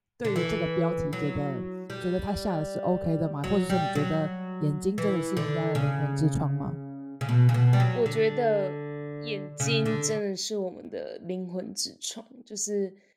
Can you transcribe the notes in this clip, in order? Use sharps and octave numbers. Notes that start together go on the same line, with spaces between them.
D3
E3
F#3
G3
F#3
G3
F#3
E3
D3
C#3
C#3
B2
C#3
B2
G3
F#3
D3
C#3
D3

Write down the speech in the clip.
对于这个标题觉得 觉得他下的是 OK 的吗？或者说你觉得眼睛真的是人家的灵魂之窗吗？我觉得。眼睛真的是我们的灵魂之窗，就是